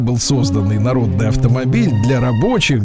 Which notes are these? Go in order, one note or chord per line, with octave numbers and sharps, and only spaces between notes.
C#4
C3
A#5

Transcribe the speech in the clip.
был созданный народный автомобиль для рабочих,